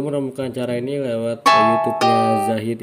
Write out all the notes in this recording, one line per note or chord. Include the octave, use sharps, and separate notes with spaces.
E5 G#5 A5 C#6
G4 D#5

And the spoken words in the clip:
menemukan cara ini lewat uh, YouTube-nya Zahid